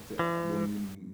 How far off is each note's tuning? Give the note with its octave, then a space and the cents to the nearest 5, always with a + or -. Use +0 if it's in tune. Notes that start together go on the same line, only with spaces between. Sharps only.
E3 +45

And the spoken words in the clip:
ty abony